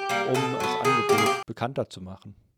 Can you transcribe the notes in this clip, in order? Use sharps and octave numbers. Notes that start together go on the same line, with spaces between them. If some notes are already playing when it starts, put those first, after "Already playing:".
Already playing: G4
G3 A#3
B2 A4
F#3 B3
D#3 G#4
G3 G4
A#3
G#4
G4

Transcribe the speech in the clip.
um das Angebot bekannter zu machen?